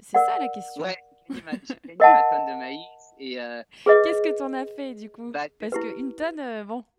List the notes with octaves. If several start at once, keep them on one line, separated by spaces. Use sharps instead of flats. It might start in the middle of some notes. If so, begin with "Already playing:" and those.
A#4 D5 F#5
A#4 D#5 F#5 A5
G#4 B4 D#5
E4 G4 B4